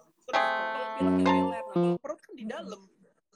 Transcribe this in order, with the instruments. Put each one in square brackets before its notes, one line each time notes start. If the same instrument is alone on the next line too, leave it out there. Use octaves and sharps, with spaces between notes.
[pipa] A3 C4 G#4
[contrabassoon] F#2
[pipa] C5 A5 A#5
[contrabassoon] F3